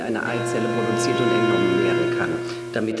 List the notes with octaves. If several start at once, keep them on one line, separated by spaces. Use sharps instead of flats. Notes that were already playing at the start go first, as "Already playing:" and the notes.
B2 F4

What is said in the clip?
eine Eizelle produziert und entnommen werden kann, damit